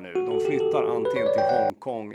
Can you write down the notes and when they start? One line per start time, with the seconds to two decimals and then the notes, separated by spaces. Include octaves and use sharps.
0.15 F#4
0.31 A4
0.45 G4
0.60 A4
1.05 B4
1.16 C#5
1.26 D5
1.38 G5
1.49 F#5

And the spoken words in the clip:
nu. De flyttar antingen till Hongkong